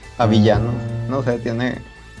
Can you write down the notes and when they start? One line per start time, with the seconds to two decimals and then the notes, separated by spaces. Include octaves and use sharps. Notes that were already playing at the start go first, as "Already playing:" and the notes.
0.22 G#2
0.52 A#2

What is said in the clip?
a villanos. No sé, tiene